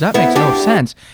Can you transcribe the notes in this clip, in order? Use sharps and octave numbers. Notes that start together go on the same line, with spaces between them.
B3 E4
D4 G4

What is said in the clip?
That makes no sense,